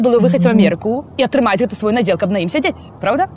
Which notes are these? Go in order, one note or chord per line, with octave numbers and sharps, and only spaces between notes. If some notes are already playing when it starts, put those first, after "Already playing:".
G3
F3
F3
G3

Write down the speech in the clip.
было выхаць в Амерыку і атрымаць гэта свой надзел каб на ім сядзець правда?